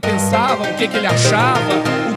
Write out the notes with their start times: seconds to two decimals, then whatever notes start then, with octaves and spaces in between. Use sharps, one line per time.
0.03 G2 A#4 D#5
0.33 C5 F5
0.48 G4 C5
0.64 D#4 G4
0.79 C4 F4
0.94 C5 F5
1.09 A#2 A#4 D#5
1.24 D#3 G4 C5
1.40 F3
1.55 D#3 F4 A#4
1.70 D#4 G4
1.85 D#3 C4 F4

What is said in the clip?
pensava, o que, que ele achava, o